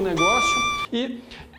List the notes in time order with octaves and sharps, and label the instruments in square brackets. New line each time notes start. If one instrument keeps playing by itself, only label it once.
[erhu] D6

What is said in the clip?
negócio e